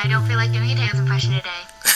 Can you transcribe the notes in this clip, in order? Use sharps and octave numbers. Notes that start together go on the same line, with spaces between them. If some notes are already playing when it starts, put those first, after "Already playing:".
C3
A2
A#2
C3
A#2
C3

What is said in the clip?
I don't feel like doing a Tails impression today.